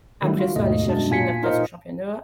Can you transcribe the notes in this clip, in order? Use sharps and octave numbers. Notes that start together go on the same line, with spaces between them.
D3 D#3 F#3 G3 A3 E4
F4 F#4
D#2 G#2 B2 A3 D#5
F#2 B2 G#3 D4 A5
A#2 F4 G#5 B6 C#7
D#4 F4 A#4 C5 D#5